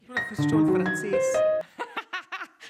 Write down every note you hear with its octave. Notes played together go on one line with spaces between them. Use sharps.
A#6
D3
D#3
F#3
G#6
C5
D#5